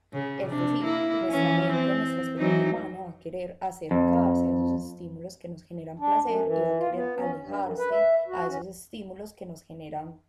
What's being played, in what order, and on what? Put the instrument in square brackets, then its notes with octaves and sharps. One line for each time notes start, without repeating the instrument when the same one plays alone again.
[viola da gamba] C#3
C3 D4
A#3 E4
E3 C#4
C4
E3 F#3 D#4
[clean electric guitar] F2
[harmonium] D4
F#2
E3
F4
B3
C#4
G2
F#2
B4
E5
F#4
C#4